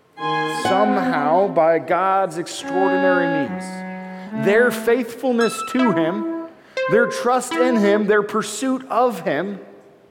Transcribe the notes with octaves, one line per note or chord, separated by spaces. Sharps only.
D#3 G#5 C6
C4 F#5
C#4
F#3
A3
E6
E4
C5
E4